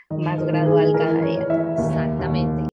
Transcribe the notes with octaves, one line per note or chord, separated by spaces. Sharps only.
D#3 D#5
A#4
D#3
G#4
E3 A#4
C#5
E3
E5
D#2
D#2